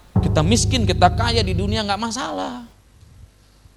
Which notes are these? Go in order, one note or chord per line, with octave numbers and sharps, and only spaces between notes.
G1 D#2 G#2 F#3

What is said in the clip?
kita miskin, kita kaya di dunia nggak masalah.